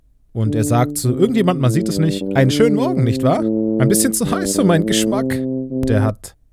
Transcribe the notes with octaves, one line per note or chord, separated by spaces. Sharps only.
D3
C3
C3
A2
G2
G2
D3
C3
A2
G2
G2
A2
C3
C3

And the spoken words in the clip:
Und er sagt zu irgendjemand, man sieht es nicht, einen schönen Morgen, nicht wahr? Ein bisschen zu heiß für meinen Geschmack. Der hat